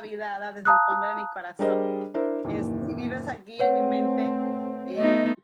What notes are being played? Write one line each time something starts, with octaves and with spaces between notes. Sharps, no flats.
F5 A5 A#5 D#6 E6 F#6
G3 D4 G#4 A#4 C5 D#5
D4 E4 A#4 C5 E5
F#1 D#2 A#2 E3
A3 C4 B4 C#5 F#5
A3 B3 D#4 D#5